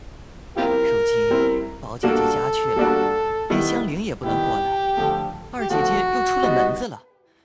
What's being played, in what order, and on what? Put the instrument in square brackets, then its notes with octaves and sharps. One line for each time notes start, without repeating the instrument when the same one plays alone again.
[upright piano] G3 C4 E4 [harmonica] F4 G4 A#4
[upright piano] G3 C4 E4
[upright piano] G3 A#3 D4 F#4 [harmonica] A4
[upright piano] G3 A#3 D4 F#4
D#3 G3 B3 E4
[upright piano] D#3 G3 B3 E4 [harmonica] G4
[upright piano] D3 F3 A3
[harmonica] G4
[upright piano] D3 F3 A3 [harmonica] F#4
[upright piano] G3 B3 D#4